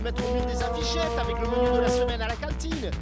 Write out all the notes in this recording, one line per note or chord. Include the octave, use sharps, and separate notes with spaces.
B3
A#3
B3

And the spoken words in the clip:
mettre au mur des affichettes avec le menu de la semaine à la cantine.